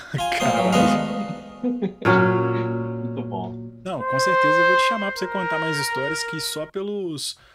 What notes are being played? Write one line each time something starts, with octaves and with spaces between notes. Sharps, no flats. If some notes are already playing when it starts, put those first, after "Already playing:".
F4 G#5
A2 A#3 C5 C6 D#6
E3 F#3
D2 D#3 G#3 B3 D#5 F5
A#2 F#3 C#4
C5
A#4